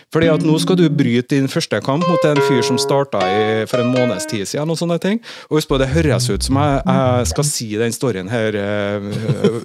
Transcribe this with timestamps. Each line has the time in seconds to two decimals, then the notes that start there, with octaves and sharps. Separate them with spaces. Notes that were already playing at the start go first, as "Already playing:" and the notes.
0.22 E3 F3 C#4
2.01 C5
2.36 C#3
3.21 F#4
3.74 D#5
3.96 D#4
5.69 F#1
5.91 E2
6.09 B2
6.34 B1
6.51 G#2
6.70 F1
6.85 F#3
7.04 G#2
7.23 D#2
7.37 D3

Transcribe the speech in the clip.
Fordi at nå skal du bryte din første kamp mot en fyr som starta for en måneds tid siden. og sånne ting. Og husk på, det høres ut som jeg, jeg skal si den storyen her, uh,